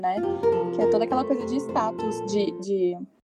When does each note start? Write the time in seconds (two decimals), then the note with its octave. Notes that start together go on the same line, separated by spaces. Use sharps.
0.17 F4
0.23 C3 G4
0.43 A#4
0.52 F3 A4
0.81 C4 A#4
1.10 A3 C5
1.39 C3 C5
1.69 F3 C5
1.98 A#2 A4
2.28 F3